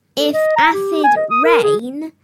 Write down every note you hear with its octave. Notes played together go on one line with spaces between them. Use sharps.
A4
D#5
A#5
G4
G#5
D#5
D#6
A#4
G#4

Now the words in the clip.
if acid rain